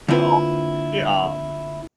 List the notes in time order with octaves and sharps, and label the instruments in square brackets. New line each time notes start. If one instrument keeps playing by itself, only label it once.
[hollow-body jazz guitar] D3 A#3 C4 E4 F4 B4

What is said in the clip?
call. Yeah. Um,